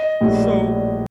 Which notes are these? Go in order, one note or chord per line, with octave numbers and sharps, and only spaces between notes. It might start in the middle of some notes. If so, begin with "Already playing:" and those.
Already playing: D#5
A#1 A2 G3 D4